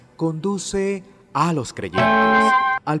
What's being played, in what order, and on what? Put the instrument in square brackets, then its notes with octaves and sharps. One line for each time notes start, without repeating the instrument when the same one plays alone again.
[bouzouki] A3 C#4 [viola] G5 C6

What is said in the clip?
conduce a los creyentes al